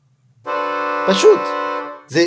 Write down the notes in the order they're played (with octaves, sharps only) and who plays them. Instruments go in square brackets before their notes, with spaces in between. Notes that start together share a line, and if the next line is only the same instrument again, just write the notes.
[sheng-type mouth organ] D4 F#4 A4 B4 C5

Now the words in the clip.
Pas shoot.